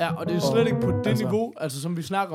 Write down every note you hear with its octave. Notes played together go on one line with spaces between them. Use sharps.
E3
E3 G#3
E3 A#3
D#3 B3
C#3 A#3
B2 B3
F#2
G#2
B2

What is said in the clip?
Ja, og det er slet Og- ikke på det altså- niveau, altså som vi snakker